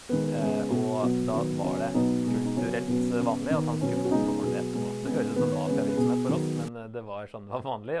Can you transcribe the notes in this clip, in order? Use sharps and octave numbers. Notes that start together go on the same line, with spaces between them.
D#3 G#3 B3 B4
B4
C#3 G#3 B3
B2 B3 F#4
B2 F#3 B3
D#3 F#3 B3
C#3 F#3 B3 C#4
B2 F#3 B3 D#4
B2 G#3 B3
D#4
C#3 F#3 B3 C#4
B2 F#3 B3
C#3 B3
D#3 B3
B2 F#3 B3 C#4
C#4
F#4
C#3 G#3 B3 D#4
D#4
B2 F#3 B3 G#4
B2 G#3 B3
C#3 G#3 B3
D#3 B3 B4
C#5
C#3 G#3 B3 B4
B4
B2 B3 G#4
D#3 F#3 B3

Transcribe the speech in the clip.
Eh, og da var det kulturelt vanlig at han skulle fått noe for det etterpå. Det høres ut som mafiavirksomhet for oss, men det var sånn det var vanlig.